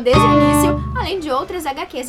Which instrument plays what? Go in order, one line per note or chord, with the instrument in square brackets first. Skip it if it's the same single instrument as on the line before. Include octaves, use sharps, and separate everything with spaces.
[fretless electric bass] D2 B2 G#3 [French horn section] D4 [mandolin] C#6 D#6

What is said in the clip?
desde o início, além de outras HQs.